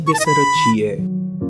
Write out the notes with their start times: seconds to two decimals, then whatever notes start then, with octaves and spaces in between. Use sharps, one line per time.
0.07 C#6
0.13 A5
0.19 D#5
0.26 B5